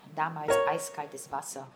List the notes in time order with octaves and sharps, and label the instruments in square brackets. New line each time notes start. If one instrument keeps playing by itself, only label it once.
[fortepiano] A#4 C#5